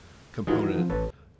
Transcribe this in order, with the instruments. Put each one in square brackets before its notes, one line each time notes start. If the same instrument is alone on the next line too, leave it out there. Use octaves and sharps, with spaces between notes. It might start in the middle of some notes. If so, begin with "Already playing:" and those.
[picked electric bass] D#3 E3 F#3 [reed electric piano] E4 F4 G#4
[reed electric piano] F3 C4
[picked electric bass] A1 [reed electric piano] A4 B4 C#5